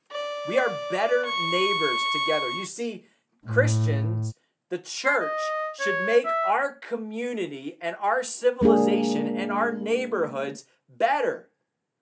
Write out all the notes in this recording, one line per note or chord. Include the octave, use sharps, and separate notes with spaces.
D5
C#6
A2
C6
D#5
C#5
E5
G#3 A#3 D4 G#4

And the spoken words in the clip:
We are better neighbors together. You see, Christians, the church, should make our community and our civilization and our neighborhoods better.